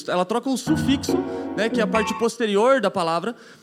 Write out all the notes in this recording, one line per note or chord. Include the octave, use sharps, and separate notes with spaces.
F#1 D#2 F#6
C4 C#4 E4 F#4 A#4
F#3 B3
A5 C6 C#6 A#6 D7 E7